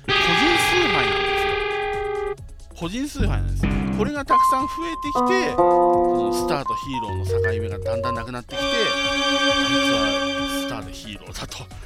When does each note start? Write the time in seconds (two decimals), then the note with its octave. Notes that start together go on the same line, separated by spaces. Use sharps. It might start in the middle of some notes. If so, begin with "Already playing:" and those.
0.09 G4 G#4
3.19 F#1
3.63 C2 D3
4.30 C6
5.15 B3
5.58 F3
6.66 C6
6.94 A#5
7.09 F#2
7.29 A#4
7.44 A6
7.86 C#5
8.04 C6
8.52 C#4 C#5 D6 G6